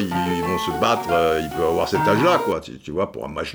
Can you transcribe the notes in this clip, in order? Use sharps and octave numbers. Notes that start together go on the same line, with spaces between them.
F3
A4
A3
F#4
A#3
F5
F#4
D#3
B2
A#4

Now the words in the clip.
ils, vont se battre, ils peuvent avoir cet âge-là, quoi, tu, vois, pour un match